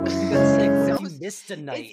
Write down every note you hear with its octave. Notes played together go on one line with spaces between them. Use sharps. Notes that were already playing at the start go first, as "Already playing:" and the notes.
Already playing: F#2 E4
C#3 G#3 C#4